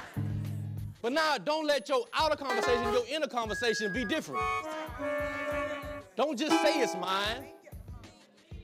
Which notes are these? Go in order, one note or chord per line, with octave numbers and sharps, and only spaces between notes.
G#2 D3
G4 G#4
F4
G#4
G#6
A4 F#5 C#6 D#6
D#4
C#4 D4 D5
E4 G4 G#5